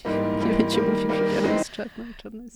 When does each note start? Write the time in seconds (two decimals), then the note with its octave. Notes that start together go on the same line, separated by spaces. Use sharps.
0.05 G#2 E3 G3 A#3 D#4
0.39 G#2 E3 G3 A#3 D#4
0.74 D#3 G3 A#3
1.09 D#3 G3 A#3
1.44 E3 G#3 C4 D#4